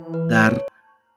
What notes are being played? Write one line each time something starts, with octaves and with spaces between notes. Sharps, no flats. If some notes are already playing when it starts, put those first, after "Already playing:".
Already playing: E3
B4
C#5